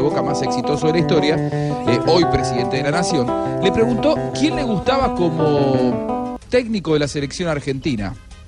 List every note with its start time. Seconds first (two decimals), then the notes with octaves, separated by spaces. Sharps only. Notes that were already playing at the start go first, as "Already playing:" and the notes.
Already playing: E3 E4
0.11 G3
0.29 B3
0.46 B3
0.64 B3
0.82 B3
0.99 D3
1.17 F#3
1.34 D3
1.52 D3
1.70 B3
1.87 C3 E4
2.05 C3
2.22 C3 F#4
2.40 C3
2.58 G3
2.75 D3
2.93 G3
3.10 B3
3.28 G3 E4
3.46 C3
3.63 B3
3.81 C3
3.98 B3
4.16 C3
4.33 C3
4.51 B3
4.69 B3
4.86 B3
5.04 B3
5.22 C3
5.39 B2 D4
5.57 B2
5.74 B2
5.92 A3
6.09 B3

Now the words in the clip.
Boca más exitoso de la historia, eh, hoy presidente de la Nación, le preguntó quién le gustaba como técnico de la selección argentina.